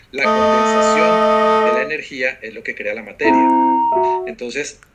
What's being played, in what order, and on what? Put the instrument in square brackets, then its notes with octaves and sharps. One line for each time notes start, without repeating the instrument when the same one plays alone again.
[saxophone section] A3 D#5
[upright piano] C4 E4 [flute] A#5
[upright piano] F#4 E5